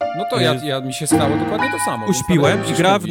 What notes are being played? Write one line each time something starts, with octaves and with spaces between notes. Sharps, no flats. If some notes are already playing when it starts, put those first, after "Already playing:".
D5 F5
E2 G#2 A#3 G5
G#5 B5 F#6 A#6 D7
A1 G4 C#5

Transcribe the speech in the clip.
No to ja, ja, mi się stało dokładnie to samo. Uśpiłem i gra w mówić.